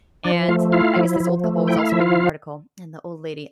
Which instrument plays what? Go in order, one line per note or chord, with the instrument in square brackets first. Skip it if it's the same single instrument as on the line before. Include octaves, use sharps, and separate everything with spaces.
[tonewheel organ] F3 D4 D5
A3 F4 F5
E4 F4 F5
F3
F3
A3
E4 G5
F5
F3 E5
F4 F5